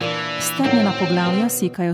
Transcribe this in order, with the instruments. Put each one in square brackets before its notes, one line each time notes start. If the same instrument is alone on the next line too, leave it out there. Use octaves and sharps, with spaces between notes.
[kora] A#2 D4 [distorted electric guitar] E3
[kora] A2 D#3 F#3 [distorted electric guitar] C4
[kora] B2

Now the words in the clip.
Strnjena poglavja sikajo